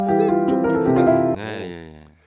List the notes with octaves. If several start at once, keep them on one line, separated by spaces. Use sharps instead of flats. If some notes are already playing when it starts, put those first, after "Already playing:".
Already playing: G3 F5
E3 G4
E3 F4
C4
E3 A#4
A4
C3 G4
F4
C3 E4